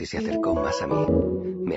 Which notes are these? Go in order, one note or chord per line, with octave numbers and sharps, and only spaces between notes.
A3
E4
B4 C#5
D#3 G#4 B4 D5
F2 E3 G#3 A#3 B3 C#4
F#3